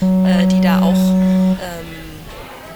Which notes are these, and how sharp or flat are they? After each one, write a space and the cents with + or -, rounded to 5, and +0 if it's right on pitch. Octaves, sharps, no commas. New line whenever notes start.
F#3 +15